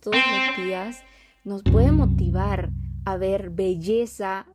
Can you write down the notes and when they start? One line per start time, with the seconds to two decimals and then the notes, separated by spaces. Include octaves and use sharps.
0.13 C4
1.66 C2 F#2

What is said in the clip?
todos los días nos puede motivar a ver belleza